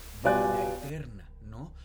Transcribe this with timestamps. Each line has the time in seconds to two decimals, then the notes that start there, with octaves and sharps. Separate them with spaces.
0.24 B2 G3 F4 D5 G#5 F#6